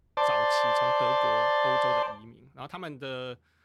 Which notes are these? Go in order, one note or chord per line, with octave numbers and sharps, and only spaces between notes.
C5 D5 A5